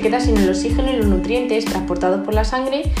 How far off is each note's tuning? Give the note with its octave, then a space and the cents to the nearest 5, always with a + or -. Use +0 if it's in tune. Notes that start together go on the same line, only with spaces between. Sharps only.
D4 -20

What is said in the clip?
queda sin el oxígeno y los nutrientes transportados por la sangre